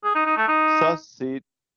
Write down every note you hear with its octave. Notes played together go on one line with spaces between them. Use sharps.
G#4
D#4
D#4
A3
D#4